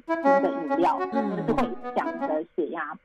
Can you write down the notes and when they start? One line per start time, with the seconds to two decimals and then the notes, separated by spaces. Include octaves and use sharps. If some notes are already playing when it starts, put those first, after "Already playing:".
0.09 E4
0.24 C#4
0.69 C#4
0.99 F#4
1.15 C#4
1.29 G#3
1.59 B3
1.83 B3
2.05 E4
2.20 C#4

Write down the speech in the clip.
因的饮料。嗯，就是会影响你的血压。